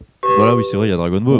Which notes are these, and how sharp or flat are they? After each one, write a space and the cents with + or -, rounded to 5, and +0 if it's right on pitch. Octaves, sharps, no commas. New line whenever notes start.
G4 -15 B4 +0 C#6 -25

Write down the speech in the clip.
Voilà, oui, c'est vrai, il y a Dragon Ball.